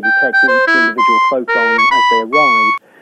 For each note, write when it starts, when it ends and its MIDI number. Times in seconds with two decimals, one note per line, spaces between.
0.03 0.25 79
0.33 0.45 79
0.48 0.63 72
0.67 0.87 64
0.99 1.29 84
1.49 1.77 70
1.78 1.88 85
1.91 2.18 83
2.33 2.74 85